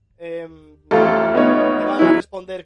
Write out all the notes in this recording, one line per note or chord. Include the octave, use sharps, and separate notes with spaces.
A1 F2 F4 A4
B3 D#4 C#5
F#3 E4